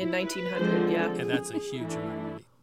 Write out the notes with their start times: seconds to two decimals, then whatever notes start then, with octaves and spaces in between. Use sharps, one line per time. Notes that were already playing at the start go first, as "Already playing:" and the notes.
Already playing: E4
0.25 B4
0.55 D3 F3 G#3 C4 C5
0.86 A4
1.17 G#4
1.78 E3 A3 D4 E4